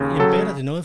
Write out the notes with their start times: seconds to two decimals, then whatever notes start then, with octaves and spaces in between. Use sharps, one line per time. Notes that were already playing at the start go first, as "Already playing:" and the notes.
Already playing: D#2 C#3
0.19 F#3 A4